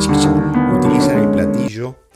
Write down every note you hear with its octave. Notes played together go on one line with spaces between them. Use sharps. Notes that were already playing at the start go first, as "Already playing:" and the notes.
Already playing: D#2 G3
D3
D#2
D3
B3
F#3
D3
C#4
G#3